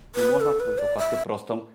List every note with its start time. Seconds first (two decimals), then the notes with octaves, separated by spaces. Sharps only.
0.15 B4
0.41 A4
0.60 B4
0.78 D5
0.98 E5